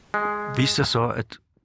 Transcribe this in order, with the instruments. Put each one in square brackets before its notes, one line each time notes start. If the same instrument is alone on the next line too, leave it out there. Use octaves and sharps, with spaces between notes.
[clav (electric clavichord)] G#3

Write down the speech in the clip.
viste sig så, at